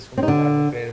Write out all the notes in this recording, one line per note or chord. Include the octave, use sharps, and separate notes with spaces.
C4
D#4
D3